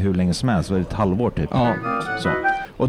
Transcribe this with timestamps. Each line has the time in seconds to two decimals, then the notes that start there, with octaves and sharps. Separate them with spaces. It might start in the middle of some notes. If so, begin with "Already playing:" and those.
1.62 F#2 A2 E3 B3
1.83 A#2 A3 C4 D5 F5 D#6
2.06 A2 F#5
2.24 D#4 E4 F#4 B4 D#5 E5
2.44 G5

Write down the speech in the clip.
hur länge som helst. Ett halvår typ. Ja. Så. Och